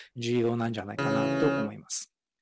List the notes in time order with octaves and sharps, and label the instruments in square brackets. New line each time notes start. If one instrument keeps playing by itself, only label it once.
[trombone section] D2 E3 C#4 [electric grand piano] C#3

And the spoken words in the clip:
重要なんじゃないかなと思います。